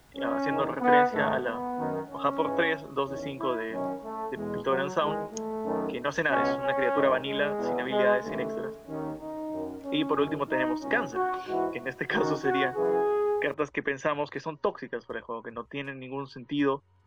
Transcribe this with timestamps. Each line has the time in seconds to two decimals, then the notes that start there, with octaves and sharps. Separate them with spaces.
0.16 C#4
0.48 E2 D#3
0.81 B3
1.12 G#2 D#3 A3
1.45 B3
1.77 F#2 D#3
2.10 C#4
2.42 G#2 E3
3.06 E2 D#3 C#4
3.39 E4
3.71 F#2 D#3 C#4
4.03 A3
4.36 E2 B2 G#3
4.68 F#3
5.00 E2 D#3 G#3
5.33 A3
5.65 F#2 D#3
6.29 C#2 B2 C#4
6.62 C#4
6.94 G#2 D#3
7.26 G#3
7.58 E2 B2
7.91 G#3
8.23 D#2 C#3 E3 A3
8.87 D#2 D#3 C#4
9.20 D#4
9.53 F#2 D#3
9.85 C#4
10.17 F#2 D#3
10.49 D#4
10.81 C#2 B2 C#4
11.13 F#4
11.46 G#2 E3 F#4
12.11 F#2 D#3 F#4
12.43 F#4
12.75 F#2 C#3 E3 G#4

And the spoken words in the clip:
Haciendo referencia a la baja por 3, 2 de 5 de, de Pictogram Sound, que no hace nada, es una criatura vanilla, sin habilidades, sin extras. Y por último tenemos Cáncer, que en este caso serían cartas que pensamos que son tóxicas para el juego, que no tienen ningún sentido,